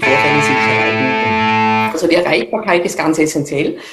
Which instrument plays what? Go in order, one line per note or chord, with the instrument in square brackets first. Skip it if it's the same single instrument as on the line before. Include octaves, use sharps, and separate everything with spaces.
[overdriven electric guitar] A3 E4